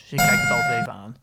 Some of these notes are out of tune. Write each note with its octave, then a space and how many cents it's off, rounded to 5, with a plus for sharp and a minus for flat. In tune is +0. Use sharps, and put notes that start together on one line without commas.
F5 +25